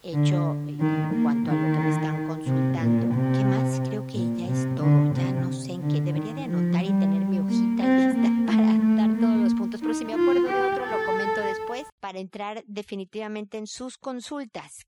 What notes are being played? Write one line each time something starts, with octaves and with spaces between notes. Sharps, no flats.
D3
D#3
A#3
D#3
C3
A#2
C3
A#2
C3
D3
C3
D3
D#3
F3
G3
A#3
C4
A#3
A3
A3
A#3
D#4
F4
G4
A4